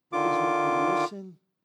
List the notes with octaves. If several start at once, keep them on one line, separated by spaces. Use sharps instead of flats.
D3 D#3 F4 D6